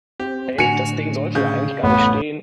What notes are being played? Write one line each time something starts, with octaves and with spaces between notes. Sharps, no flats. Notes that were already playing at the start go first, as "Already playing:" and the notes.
C4 G4
A2 D3 F#4 G#5 C#7 F7
C#3 G6
A1 B3